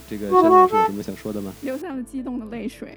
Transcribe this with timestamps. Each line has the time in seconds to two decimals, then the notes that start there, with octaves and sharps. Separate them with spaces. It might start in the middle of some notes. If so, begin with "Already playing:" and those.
0.31 F#4
0.39 E4
0.47 F#4
0.71 A4